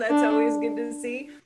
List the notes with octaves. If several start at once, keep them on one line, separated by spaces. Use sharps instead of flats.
D4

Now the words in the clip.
That's always good to see.